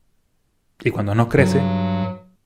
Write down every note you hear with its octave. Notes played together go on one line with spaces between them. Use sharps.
G2 F#3